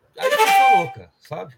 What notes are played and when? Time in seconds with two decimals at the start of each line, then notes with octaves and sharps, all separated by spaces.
0.23 C5
0.30 D5
0.38 A4
0.46 G5